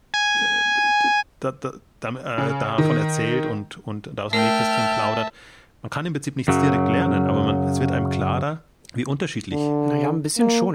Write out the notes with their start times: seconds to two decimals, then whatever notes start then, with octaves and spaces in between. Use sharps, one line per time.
0.14 G#5
2.38 C#3
2.78 D#3
4.33 A3 A#4 E5 G5 A5 F6
6.48 F#2 C#3 F#3
9.52 D3
10.38 A#3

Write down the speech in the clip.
äh, da, da, da, äh, davon erzählt und, und da aus dem Nähkästchen plaudert, man kann im Prinzip nichts direkt lernen, aber man, es wird einem klarer, wie unterschiedlich. Naja, ein bisschen schon.